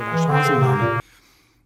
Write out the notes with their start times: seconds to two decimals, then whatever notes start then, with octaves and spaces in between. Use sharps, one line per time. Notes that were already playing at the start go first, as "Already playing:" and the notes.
Already playing: G#3
0.13 E3
0.28 D3 C4
0.45 C#3
0.60 C3 A#3
0.81 A#2